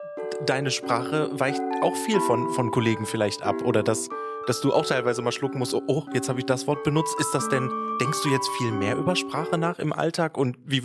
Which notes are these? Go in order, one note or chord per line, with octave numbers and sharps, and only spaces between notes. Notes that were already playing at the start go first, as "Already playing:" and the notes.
Already playing: D5
D4 F#4 A4
C#4 F#4 A4
C#4 F#4 A4 F#5
A5
A5
B3 E4 G4 B5
D4 A4
B3 E4 G4
D4 A4 D6
E6
D4 F#4 A4 E6
C#4 G4
C#4 G4
D4 A4 C#6
B5
E6
A3 D4 A4 D6
C#6
D6
D6
D4 G4 C#6
B5
C#6
C#4 G4 C#6
D4 F#4 A4